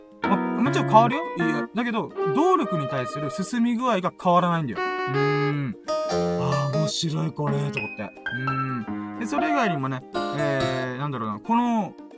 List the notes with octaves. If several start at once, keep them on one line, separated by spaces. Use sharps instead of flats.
F#3 B3 C4 E4 A#4
C#3 E4 F4
B4
A#3 F4
G4
D#5
F#4
G#4
D#4
F2 F4 G5
D5
G#3
G#3
D#7
G6
E6
G#2
F4
G#3 D4 F4
E4
F4 C#5 D#5 E5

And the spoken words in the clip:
ま、もちろん変わるよいや、だけど、動力に対する進み具合が変わらないんだよ。うーん。ああ、面白いこれ、と思って。うーん。で、それ以外にもね、えー、なんだろうな、この、